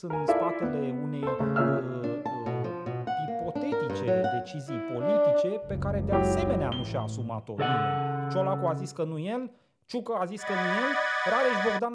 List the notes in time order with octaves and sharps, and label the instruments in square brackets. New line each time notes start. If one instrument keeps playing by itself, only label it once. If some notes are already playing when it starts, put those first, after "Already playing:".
[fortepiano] A#4 G#5
E4 F4 A4 D5 E5
B3
A4 C5
C#3 A3
A#2 C#3 C#4 E5 E6 F6
[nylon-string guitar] D4
A5
B2
F3
B2
F#5
A#3
D4
A#4
G2
F#3
F#5
[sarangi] E4
D4
[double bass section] F#1 C#2
[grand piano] F#3 E4 G4
[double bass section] A1 [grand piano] G7
[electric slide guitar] C#3 A4 D5 F#5
[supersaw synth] D5 D#5 F#5 B5 G#6 A6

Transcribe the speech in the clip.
în spatele unei uh, uh, ipotetice decizii politice pe care de asemenea nu și-a asumat-o nimeni. Ciolacu a zis că nu el, Ciucă a zis că nu el, Rareș Bogdan